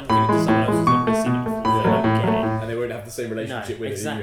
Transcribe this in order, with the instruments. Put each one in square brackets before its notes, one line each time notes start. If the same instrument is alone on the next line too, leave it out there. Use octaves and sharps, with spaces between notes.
[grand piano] A2 B5
E3 G#3
A2
E3 G#3
B2 C#6
A3
B2
A3
A2 B5
F#3 A3
A2
F#3 A3
A2